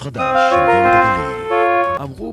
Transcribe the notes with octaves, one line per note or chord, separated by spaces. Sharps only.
C4 D#6
F5
F4 C#5
A#4
C4 C5
A4
F4 C#5